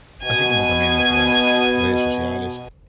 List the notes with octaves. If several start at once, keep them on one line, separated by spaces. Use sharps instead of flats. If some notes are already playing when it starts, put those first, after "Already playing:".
B2 G#5